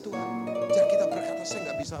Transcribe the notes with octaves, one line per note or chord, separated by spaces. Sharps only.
A#2 F#3 A#3 C#5
D#5
D5
C#5
D5
D#5
F5
E5
E5